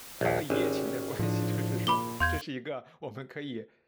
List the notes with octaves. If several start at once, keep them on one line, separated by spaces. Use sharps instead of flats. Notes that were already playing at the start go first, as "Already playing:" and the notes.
A#1 D#2
G#1 C#4 F#4 G4
A2 F3 D4
A#2 B5 D6 G7
E2 F5 C6 G6 G#6